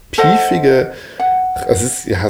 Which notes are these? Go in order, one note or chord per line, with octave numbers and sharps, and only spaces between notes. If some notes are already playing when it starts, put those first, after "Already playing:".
A4 C5 D#5 F#5
F#5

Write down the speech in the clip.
piefige, es ist ja